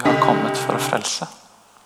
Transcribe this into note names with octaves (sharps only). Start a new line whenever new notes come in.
C2 D3 D#5 B6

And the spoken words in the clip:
har kommet for å frelse.